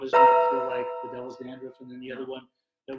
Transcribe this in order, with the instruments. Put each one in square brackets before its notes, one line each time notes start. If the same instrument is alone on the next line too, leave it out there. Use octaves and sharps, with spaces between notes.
[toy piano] B4 E5 A#5 B5 E6